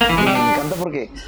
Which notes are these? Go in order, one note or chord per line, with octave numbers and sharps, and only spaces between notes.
A#3
E3
G#3
G3
D4